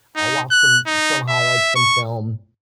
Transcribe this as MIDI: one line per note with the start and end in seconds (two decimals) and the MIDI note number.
0.16 0.40 63
0.51 0.79 90
0.87 1.19 63
1.29 1.73 76
1.76 2.00 85